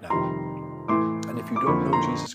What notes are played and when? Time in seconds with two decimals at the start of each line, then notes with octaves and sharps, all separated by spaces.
0.10 F2 C3 D#3 G3 A#5 C6
0.88 A2 E3 A3 C6 D6
1.56 D6
1.66 F2 D3 F3 A#3 B5 C#6
1.93 A#5 C6